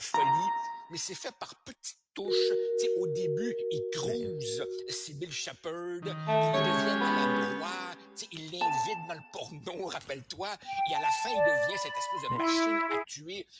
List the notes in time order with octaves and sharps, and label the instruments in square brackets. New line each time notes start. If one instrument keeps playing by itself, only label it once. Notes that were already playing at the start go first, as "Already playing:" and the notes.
[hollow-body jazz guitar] A#5
[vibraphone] F#4 A#4
[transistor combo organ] D#3
[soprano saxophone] A3
[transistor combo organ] G#3 C#4 G4 [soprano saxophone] C#5
[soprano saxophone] B3
[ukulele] A5
[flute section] G5
A5
D5
B5
C6
E4
G#4